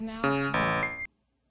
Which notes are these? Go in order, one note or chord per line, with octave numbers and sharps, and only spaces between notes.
C#3
A1
C7